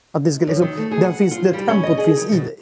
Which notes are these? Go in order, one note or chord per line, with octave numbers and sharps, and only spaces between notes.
F#2
D#3
A3
G#4
F#5
F4
G3
C#4
D#5
G#4
D#3
B2